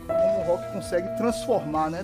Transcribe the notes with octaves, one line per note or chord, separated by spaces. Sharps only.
E5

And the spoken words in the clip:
como o rock consegue transformar, né?